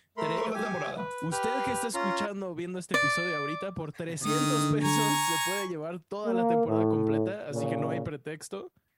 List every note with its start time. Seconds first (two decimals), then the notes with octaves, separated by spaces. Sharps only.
0.17 A3 A#4 B5 C6
0.54 G4 G#5
0.98 B4
1.32 G4 B4 G5 F6
1.94 C#4 F4 A#5 C6
2.94 D5
4.24 D3 D#3 D#6
4.83 G#5 A#5 C#6
6.25 A#3
6.66 A2
7.52 A#2 C#3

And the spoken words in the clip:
Tre- Toda la temporada. Usted que está escuchando, viendo este episodio ahorita, por 300 pesos se puede llevar toda la temporada completa, así que no hay pretexto.